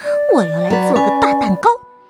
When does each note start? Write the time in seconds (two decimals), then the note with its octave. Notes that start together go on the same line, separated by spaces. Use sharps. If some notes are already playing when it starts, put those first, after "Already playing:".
0.03 D5
0.70 F#3 B4
0.96 C#4 B4 G#5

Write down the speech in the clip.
我要来做个大蛋糕，